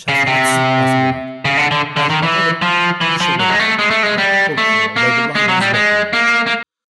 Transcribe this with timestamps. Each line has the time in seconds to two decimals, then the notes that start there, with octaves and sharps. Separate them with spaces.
0.08 C#3
0.27 C3
1.45 C#3
1.57 D3
1.71 D3
1.97 D3
2.10 D#3
2.23 E3
2.62 F3
3.01 E3
3.21 F3
3.40 F#3
3.50 G#3
3.60 A3
3.79 G#3
3.90 A3
4.03 G#3
4.18 G3
4.58 A3
4.96 A#3
5.35 G#3
5.48 F#3
5.61 G3
5.74 G#3
6.13 A#3
6.46 A#3